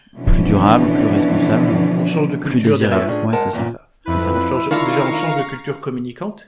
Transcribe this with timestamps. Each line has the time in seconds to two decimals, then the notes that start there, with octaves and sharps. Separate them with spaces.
0.17 B2 D3 E3 F3 C#4 D4
2.91 C#4 F4 G4 B4 E5
3.08 A2 C#4 D4 F4 F#4 G#4
3.33 G#3 A#4 F#5 A5
3.53 E2 A#2 C#4
4.06 F2 E4 B4
4.71 D#3 D4 F4 F5 A#5 C#6